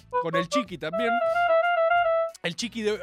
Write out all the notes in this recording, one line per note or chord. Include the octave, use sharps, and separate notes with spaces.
B4
C#5
D5
E5
F5
E5
F5
E5
F5
E5
F5
E5